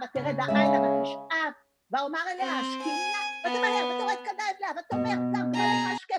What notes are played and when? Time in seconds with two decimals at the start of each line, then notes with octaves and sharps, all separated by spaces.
0.15 C#3
0.48 C#3 G#3 E5
2.39 C4
2.82 G#5
3.44 B3
4.91 B2
5.54 G#4 A#5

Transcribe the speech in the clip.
ותרד העינה ותשאף, ואומר אליה השקיני נא, ותמהר ותורד כדאי אליה, ותאמר גם גמליך אשקה